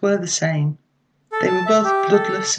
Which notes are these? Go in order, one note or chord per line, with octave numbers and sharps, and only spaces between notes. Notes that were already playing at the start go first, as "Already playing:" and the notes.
A4
A5
E5
G4
A4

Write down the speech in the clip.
were the same. They were both bloodless